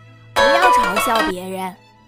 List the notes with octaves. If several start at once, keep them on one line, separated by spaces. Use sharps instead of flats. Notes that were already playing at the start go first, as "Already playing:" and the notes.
G3 A3 C#5
B4 D5
A#4
E5 C#6
D#4 G5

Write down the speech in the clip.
：“不要嘲笑别人，